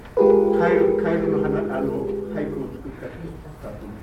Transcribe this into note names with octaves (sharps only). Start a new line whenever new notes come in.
G#3 F4 G4 G#4 A#4 B4